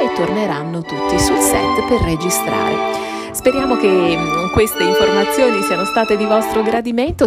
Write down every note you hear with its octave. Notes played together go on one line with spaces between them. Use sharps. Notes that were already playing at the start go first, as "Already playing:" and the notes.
Already playing: D4 F#4 A4 B5
B3 D4 G4 B5
C6
A3 E4 G4 D6
A3 D4 F#4 E6
D6
D4 A4 F#6
E6
A3 E4 G4